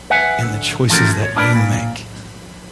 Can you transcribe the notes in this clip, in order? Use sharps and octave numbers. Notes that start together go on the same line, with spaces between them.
B4 E5 F#5 G#5
D3
E3 F3 A3 C#4 F#4 A#4
C#5
D4 E4 A#4 B4 D5 B5
A#2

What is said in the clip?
in the choices that you make?